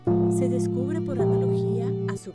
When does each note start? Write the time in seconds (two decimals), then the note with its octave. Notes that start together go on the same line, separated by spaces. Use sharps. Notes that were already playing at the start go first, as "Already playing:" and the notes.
0.07 A2 F3 G#3 F4
1.19 A#2 F3 G#3 G4